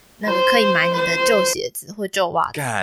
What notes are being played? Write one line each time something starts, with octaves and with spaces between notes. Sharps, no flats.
C5
C5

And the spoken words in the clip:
那个可以买你的旧鞋子或旧袜子，